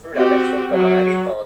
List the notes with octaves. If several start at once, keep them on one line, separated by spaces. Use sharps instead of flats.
C4 F#4 G4
F#3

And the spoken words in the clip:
peu la personne, comment est devant